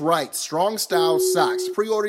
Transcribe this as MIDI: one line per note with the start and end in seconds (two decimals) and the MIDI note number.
0.90 1.71 66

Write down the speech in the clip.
right, Strong Style Socks. Pre-order